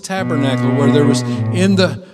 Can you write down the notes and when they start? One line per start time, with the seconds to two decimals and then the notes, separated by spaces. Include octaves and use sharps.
0.20 B2
1.33 A2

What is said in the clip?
tabernacle where there was in the